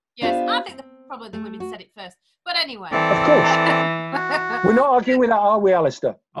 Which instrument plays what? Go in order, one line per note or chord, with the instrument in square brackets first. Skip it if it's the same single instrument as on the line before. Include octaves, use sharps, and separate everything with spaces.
[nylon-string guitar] B3 D4 F4 G4 B4 C5
C4
A3
F#4
[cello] E3 [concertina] C4 A4 D5
[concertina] F#4